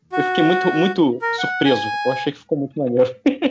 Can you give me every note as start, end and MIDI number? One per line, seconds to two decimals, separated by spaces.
0.12 0.92 66
1.22 1.36 70
1.38 1.63 78
1.65 2.23 80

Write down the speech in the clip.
Eu fiquei muito, muito surpreso. Eu achei que ficou muito maneiro.